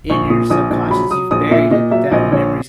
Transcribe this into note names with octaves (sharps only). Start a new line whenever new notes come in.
A#1 C#6
A#2 D#6
A#1 D#6
A#1
F#3 B5
F#3 D#6
A#1 D#6
A#2 E5
A#2 D#5
F#3 E5
A#1 D#5
A#1 C#5